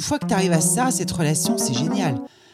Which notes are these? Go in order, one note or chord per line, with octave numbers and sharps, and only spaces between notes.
F3
F3
E3 F#3
G3 A3
G#3 A#3
A3 B3
B3
A#3 C4
B3 C#4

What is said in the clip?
fois que tu arrives à ça, cette relation, c'est génial.